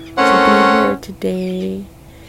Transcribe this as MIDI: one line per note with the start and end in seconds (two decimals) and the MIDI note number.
0.17 0.94 57
0.17 0.94 60
0.17 0.94 61
0.17 0.94 70
0.17 0.94 78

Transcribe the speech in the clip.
to be here today,